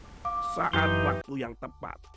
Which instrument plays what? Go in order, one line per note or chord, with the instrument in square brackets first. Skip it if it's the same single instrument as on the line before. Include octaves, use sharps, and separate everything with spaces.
[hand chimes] F5 D6
[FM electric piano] F#2 [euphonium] E3 [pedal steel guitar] D#4 G4 C6 [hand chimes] G6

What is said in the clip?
Saat waktu yang tepat,